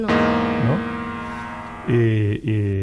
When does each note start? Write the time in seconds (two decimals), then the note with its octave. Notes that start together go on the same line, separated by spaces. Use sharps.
0.08 E2 G#2 A#3 D#5